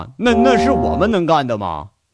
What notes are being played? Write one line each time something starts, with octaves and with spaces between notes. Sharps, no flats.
D#2